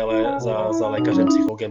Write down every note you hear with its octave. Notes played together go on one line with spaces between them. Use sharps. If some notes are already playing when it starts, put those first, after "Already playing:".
E4
C#4
B2
F#3
E4
C#4
B2 D#4
F#3 C#4
D#4 E4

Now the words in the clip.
ale za, za lékařem, psychologem,